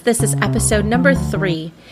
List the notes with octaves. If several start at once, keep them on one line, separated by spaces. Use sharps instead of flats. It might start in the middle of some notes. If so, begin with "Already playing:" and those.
C#3
C3
C2
D2
F3
D2
D#3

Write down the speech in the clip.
This is episode number three.